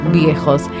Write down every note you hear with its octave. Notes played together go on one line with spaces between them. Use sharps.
F3